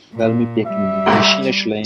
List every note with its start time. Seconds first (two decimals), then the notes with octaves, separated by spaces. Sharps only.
0.15 A#2
0.67 G3 E5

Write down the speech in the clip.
velmi pěkný. Vyšší než Link.